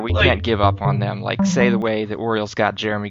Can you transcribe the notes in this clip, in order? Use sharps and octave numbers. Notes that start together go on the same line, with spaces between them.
F2
F2
E2
F2
G2
G2
C#3
A#2
G3
F3
G3